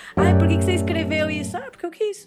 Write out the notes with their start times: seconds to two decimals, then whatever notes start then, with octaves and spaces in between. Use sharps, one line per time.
0.17 F#2 A2 A3 G4 D5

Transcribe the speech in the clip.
ai, por que, que você escreveu isso? Ah, porque eu quis.